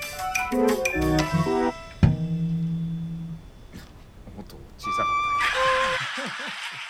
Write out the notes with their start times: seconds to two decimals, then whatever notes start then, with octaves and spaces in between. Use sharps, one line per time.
0.13 F#5 E6
0.51 A3 B3 G#4 A4 C5
0.73 F#4 C5
0.92 B1 D#3 D#4 F#4 C#5 A6
1.32 F2 D#3 F3 C#6 G6 A#6
1.46 B3 E4 G4 B4 F#5 A#5
2.03 D#3 E3
4.84 D6
5.55 C5